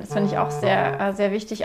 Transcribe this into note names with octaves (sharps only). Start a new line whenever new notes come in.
D3
D#3
D3
B2
C3
C#3